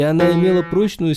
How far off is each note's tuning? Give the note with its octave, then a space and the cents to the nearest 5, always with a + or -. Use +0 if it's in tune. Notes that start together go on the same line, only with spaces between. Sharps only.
E3 +35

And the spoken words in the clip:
она имела прочную